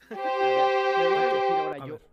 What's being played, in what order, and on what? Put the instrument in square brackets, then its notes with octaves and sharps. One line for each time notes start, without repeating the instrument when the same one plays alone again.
[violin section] G4 C5 G5